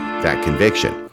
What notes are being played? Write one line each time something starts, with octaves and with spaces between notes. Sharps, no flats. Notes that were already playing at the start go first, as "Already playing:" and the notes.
Already playing: A3 D4 F4 A4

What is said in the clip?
that conviction.